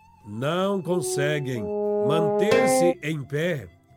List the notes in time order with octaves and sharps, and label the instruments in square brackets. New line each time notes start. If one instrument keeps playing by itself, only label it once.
[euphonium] F#4
G#3
[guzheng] C4